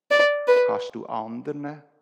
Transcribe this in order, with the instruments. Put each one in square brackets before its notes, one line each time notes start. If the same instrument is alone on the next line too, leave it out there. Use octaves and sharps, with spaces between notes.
[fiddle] D5
B4